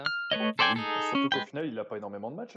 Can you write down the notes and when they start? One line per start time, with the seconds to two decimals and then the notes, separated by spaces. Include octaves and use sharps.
0.06 F6
0.31 A3 B4 C#5 D#5
0.59 A4 C5 D5 G5 G#5
0.76 D#4 G#4 A4
1.15 C#4
1.32 G#3 B4 G5